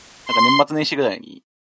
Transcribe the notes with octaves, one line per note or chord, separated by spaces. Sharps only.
C6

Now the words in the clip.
なんか年末年始ぐらいに